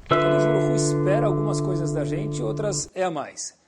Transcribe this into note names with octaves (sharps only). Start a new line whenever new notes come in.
D3 F4 B4 E5 E6